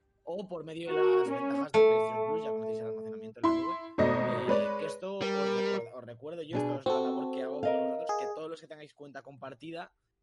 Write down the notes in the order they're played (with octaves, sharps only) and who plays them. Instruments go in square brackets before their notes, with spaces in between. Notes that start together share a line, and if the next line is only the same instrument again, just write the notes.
[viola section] F#4 A#4
C#4
[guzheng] A3
[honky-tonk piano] E4 C6
G#1 B2 A3 D5 D#5 A#6
G#3 B4 C#5 D5
[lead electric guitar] G3 [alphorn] A#4
[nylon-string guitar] B2 D4 G#4
[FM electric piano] C4 A4 [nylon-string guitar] F#4
[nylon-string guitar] A#4 D#5 F5
[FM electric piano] G#4